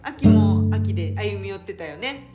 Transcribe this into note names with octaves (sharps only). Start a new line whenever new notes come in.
G2 D3 F#3 A3